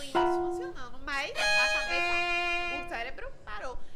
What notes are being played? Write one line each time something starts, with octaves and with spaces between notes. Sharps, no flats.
F4 E5 F#5 A#5 B5
D#5 G#5
F4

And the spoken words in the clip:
lindos funcionando, mas a cabeça, o cérebro parou.